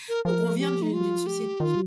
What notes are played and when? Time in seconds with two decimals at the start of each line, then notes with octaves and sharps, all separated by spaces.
0.09 A#4
0.25 F3 A#4
0.59 G4
0.82 D#4
0.93 F4
1.27 G4
1.60 D#3 F4